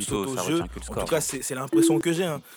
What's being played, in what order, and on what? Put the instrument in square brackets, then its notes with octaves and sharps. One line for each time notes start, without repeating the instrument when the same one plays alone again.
[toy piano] E4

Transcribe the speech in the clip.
saute au- jeu, en tout cas, c'est l'impression que j'ai, hein,